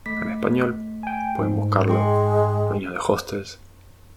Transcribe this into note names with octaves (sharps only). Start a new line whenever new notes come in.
A3 B6
G5 G#5
G#2
G#3 G#4 G5 C6